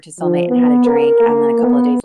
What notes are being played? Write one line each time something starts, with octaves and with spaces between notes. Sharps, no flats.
F3
B3
A#4
A#3
B3